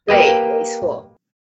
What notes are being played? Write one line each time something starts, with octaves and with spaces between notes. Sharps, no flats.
A#3 G4 B4 D#5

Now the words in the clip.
对，没错。